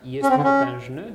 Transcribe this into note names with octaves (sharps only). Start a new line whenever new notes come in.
C#4
C4
D3
C#4